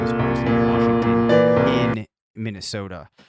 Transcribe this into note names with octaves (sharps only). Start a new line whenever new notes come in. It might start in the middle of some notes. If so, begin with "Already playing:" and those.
Already playing: C2 A#2 A4
C2
A#2
A#2
A#2
E3 D5
C2